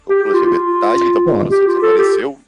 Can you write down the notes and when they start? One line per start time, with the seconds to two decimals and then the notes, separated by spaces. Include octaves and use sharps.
0.09 G4
0.22 G4
0.34 F4
0.45 F4
1.51 G4
1.67 F4
1.82 A4
1.98 G4